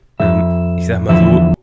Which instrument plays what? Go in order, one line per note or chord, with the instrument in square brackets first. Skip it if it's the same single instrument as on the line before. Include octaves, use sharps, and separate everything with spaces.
[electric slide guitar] E3 E5
F2
E2 D3 F3 E5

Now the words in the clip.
ähm, ich sag mal so,